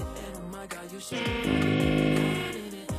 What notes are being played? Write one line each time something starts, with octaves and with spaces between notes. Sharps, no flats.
B3 A#4
G#1 F4 F#4